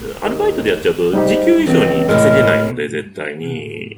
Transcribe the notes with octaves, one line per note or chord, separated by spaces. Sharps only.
D#2
G#2 G3 D#4 G4
C#2 E3 C4
A2 G#3 A#4